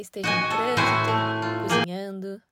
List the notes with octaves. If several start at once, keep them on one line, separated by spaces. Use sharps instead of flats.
F#4 D#5 G#5
A4
A2 C4 E4 F#4 C5 G#5
A3
F4
A#3 G#4 G5 G#5